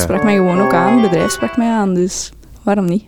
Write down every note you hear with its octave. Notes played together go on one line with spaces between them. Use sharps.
D3 C#5
C5
C3 C#5
G#4
G4
F#4
E4
D#4